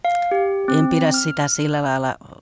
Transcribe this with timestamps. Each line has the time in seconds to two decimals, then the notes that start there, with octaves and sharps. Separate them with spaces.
0.05 F5
0.31 G4
0.68 C4
1.14 F6